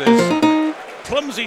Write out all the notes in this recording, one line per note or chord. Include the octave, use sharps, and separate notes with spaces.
A#3
F3
D#4
D#4